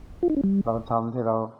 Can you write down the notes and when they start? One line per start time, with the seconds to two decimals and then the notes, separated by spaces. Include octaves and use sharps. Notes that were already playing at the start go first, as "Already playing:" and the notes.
0.23 F4
0.30 D#4
0.37 C#4
0.44 G3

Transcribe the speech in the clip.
เราทำที่เรา